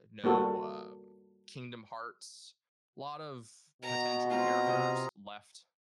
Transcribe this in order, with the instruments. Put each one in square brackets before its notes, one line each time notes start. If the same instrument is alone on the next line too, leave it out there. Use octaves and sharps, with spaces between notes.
[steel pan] G3 A#3 F#4 A4
[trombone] B2 [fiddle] A#5
[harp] C4 F4 [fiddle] A#5
[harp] C3 D#5